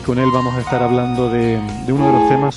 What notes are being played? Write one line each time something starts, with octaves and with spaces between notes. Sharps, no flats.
A#5 C6
F#5 A#5 D#6
A2 G#4 A4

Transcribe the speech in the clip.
con él vamos a estar hablando de, de uno de los temas